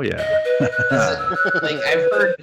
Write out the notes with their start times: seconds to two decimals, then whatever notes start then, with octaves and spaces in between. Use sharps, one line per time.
0.18 D#5
0.45 B4
0.71 F#6
0.89 C#5
1.18 E6
1.35 F#6
1.76 C#5
1.87 B4
2.12 C5